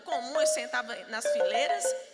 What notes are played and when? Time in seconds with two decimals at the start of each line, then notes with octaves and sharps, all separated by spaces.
0.12 F5
0.35 D#5
1.25 D5
1.40 C5
1.54 F5
1.69 F5
1.85 C5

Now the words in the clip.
comum, eu sentava nas fileiras